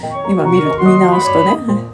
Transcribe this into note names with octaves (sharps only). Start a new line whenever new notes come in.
C#5 C#6
F#4
C#6
A#4
F#4 C6
F#4
B5
C#5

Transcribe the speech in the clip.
今見る見直すとね。